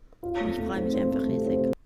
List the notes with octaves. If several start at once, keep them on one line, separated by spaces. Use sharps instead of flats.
F4
A3
A3
C4
C4
A3
C3
C4